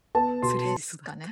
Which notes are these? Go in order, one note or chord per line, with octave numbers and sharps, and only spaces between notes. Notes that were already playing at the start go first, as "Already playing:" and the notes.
B3 A5
B2 C6